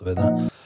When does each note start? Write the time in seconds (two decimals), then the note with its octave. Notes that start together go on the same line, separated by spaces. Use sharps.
0.16 A#2 F3 A#3 D#4 D#5 F#5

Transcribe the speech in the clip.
Så, videre.